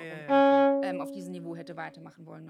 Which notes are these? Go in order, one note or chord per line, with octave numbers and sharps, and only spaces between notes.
C#4